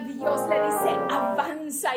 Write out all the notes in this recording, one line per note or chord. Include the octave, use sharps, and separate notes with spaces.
A#2 G#3 C4
G#2 D#3 G#3
F2 C#3 G3 A#3 G4
C3 G3 C4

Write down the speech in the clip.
Dios le dice, avanza